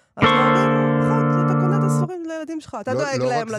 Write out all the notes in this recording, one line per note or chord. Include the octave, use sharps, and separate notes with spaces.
D3 A#3 A4 C5 C#6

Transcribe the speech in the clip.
אז להורים פחות, אתה קונה את הספרים לילדים שלך, אתה לא- דואג לא להם זה,